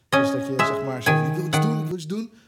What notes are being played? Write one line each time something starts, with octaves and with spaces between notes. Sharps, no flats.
C#4 D#5
G#3 E5
D#3 G#5
D#3 F#5